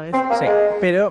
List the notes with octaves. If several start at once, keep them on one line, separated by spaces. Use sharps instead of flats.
C4
A#3
G#3